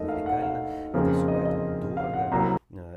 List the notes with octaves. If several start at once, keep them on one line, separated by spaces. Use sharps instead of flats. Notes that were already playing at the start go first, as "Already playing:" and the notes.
Already playing: D#2 D#3 A3 A#4 D#5
F5
F#5
F5
F2 C#3 F3 A#3
D#5
D#5
F5
F#5
C2 C3 F#3 A#3 A#5